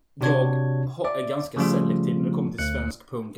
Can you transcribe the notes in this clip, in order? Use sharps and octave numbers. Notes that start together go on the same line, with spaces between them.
C3 D4 F#4 C#5 G#6
D5 E5 D6
C#3 F3 G3 A3 F4
D2 F#6 C#7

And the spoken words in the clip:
Jag har, är ganska selektiv när det kommer till svensk punk.